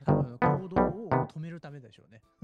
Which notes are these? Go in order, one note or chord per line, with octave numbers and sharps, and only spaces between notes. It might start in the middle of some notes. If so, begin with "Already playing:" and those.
G1 G2 D#3
D3 F3 B3
B1 B2 G3
C3 D#3 B3